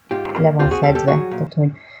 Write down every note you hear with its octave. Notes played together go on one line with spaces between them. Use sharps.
G#2 F4 G4
A#3
C4 F4 G4
F#4 G#4
G3 G4 A4
G4 A4
F#3 F#4 G#4
A#2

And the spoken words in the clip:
le van fedve. Tehát, hogy